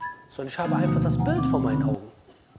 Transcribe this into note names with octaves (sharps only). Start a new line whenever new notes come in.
B5 G#6 A6
D3 E3 F3 A3 B3 D#4
D2 B2 D#3 A#3 F#4 D#6
F#5 G#5 A#5
C4 D6
D3 C#4 B5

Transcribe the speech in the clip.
sondern ich habe einfach das Bild vor meinen Augen.